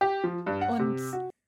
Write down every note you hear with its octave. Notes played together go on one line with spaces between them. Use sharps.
G4
F3
G2
F#5
C3
F#4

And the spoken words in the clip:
Und